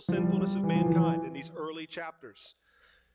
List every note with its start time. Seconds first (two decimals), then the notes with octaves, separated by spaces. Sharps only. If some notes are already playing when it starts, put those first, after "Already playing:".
0.08 F3
0.17 G3
0.41 G3
0.64 E3
0.76 F3
0.86 E3